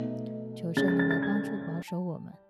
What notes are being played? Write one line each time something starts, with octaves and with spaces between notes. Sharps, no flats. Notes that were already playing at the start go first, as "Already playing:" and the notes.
Already playing: B2 A3 D#4
C#3 G#3 C#4 A6
A6
A6
A6
G#6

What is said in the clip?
求圣灵来帮助保守我们，